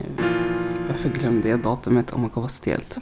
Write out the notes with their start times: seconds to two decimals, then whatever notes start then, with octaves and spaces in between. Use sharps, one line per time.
0.18 A#2 E3 F3 F4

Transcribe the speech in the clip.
Varför glömde jag datumet? Oh my god vad stelt.